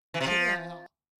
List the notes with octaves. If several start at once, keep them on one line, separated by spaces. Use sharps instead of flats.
E3
C3
F3